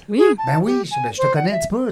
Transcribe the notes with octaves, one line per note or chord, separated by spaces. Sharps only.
G#4
A5
G4
G#5
C5
F#5
E5